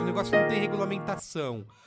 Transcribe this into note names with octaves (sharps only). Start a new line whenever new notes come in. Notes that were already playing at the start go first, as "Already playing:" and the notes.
Already playing: A#2 A#3 G#4
D#3 A#3 F4 G#4 D#5